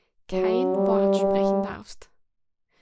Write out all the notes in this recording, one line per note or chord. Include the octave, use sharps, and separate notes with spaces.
F#3
G3
G3